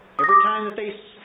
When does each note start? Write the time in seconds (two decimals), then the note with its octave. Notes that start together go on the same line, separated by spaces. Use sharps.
0.19 D#6
0.24 A#6
0.29 D6